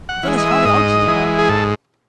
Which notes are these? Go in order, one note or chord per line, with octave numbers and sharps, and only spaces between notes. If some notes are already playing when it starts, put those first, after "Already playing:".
F#5
E3 G#3
D#5
E5
G#2 D#5
E3 G#3
G#4
G#2 A4